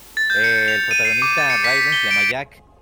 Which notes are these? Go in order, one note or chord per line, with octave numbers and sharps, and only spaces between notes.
A6
G6
C#7
F7
D#7
C7
D6
A6
C#7
B6
G7
D7